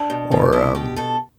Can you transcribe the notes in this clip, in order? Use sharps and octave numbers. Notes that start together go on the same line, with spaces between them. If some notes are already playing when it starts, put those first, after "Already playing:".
Already playing: D4
B2
B2
B2 E4
B2 G4
B2 A4